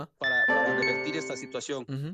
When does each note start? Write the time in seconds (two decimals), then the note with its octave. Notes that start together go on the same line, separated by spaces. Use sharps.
0.24 A6
0.48 C4 A4 D5
0.66 C3
0.82 C#7